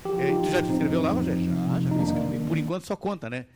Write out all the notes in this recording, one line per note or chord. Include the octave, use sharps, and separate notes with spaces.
F3 G4
F3 F4
D#4 G4
F3
A2
F3 C4 D#4
F2
F3
F3
F3
C3
C3
F2
D#4
D#3 A#3 D4
D#3
D#3